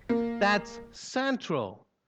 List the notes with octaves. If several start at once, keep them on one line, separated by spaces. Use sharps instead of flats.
A#3